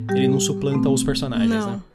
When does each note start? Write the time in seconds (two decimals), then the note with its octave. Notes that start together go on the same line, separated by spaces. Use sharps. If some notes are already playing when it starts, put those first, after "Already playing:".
Already playing: A2 B3
0.09 G3 G4
0.71 B2 A3 C4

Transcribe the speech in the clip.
Ele não suplanta os personagens, não, né?